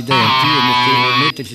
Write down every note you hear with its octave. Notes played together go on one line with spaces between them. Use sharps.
F#3
C3
B2